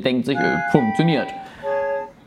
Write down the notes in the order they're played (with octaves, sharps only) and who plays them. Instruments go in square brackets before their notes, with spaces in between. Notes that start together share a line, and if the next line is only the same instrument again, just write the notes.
[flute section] F5 G#5 F#6
[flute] G5 [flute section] B5
[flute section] G#4 A5 [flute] C#5